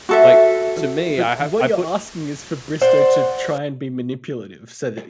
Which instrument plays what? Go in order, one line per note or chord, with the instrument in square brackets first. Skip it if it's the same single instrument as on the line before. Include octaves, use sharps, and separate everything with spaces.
[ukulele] F#4 A4 E5
[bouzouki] C5 D5 F#5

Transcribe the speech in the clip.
like to me, But I have. what I you're put, asking is for Bristow to try and be manipulative so that